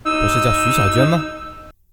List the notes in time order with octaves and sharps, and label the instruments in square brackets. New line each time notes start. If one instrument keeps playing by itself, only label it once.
[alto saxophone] D#4 [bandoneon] E6